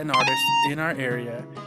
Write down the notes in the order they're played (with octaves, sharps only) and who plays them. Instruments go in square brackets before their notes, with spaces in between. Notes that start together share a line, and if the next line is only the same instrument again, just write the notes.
[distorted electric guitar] C6
G#5
A#5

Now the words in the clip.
and artist in our area,